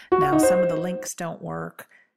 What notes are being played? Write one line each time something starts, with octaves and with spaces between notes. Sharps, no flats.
F#4
F#5
D#4
C5